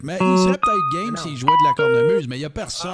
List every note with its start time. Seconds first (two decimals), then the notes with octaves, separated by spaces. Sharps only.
0.20 F#3
0.63 D#6
1.48 B5
1.79 A#4